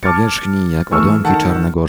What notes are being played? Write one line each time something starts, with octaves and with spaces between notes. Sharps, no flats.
A5 D6 F6 G#6 A6 C#7
E3 A3 G#4 C#6 E6 F6
D#3 A4 F#5 A5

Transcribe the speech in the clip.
powierzchni, jak odłamki czarnego